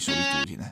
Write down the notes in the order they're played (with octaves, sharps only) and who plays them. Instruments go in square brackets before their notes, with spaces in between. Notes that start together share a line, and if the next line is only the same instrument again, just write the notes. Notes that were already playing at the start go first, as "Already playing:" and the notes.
[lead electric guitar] C#4